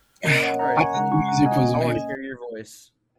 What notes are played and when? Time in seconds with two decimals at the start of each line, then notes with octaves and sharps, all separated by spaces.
0.25 A#2 A#3 C#4 A#4 D#5
0.42 C#5 F#5
0.59 F#5 A#5
0.77 G#5 C#6
0.94 C#3 G#3 C#4 F#5 A#5
1.11 G#5 C#6
1.28 F#5 A#5
1.46 D#5 G#5
1.63 A#2 A#3 C#4